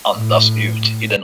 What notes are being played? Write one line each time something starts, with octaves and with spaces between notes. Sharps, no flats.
A2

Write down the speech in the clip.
andas ut i den